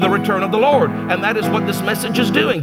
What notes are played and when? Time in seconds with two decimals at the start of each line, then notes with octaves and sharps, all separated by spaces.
0.01 A2 E3 G#3 B3 F#5
0.72 A2 E3 G#3 B3
1.43 A2 E3 G3 B3 F5
2.14 A2 E3 G3 B3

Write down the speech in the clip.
the return of the Lord. And that is what this message is doing.